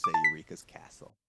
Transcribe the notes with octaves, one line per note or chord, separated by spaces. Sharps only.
D6
A5
B6